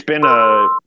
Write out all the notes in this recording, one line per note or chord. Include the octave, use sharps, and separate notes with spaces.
A#4 C6 E6